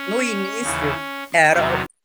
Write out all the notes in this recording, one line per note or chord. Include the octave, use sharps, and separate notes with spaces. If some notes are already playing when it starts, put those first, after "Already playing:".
Already playing: C#4
D#2 C#3 E3
E2 C3 D#3 F#3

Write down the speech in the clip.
No início era